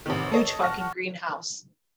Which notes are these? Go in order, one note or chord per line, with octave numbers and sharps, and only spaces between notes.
A1 C3 D#3
A4 C#5 D#5
F#5 A5 C#6 F6 A#6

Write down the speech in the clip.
huge fucking greenhouse